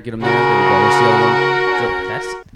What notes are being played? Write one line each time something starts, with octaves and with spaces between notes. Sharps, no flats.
C#3 F#4 A#4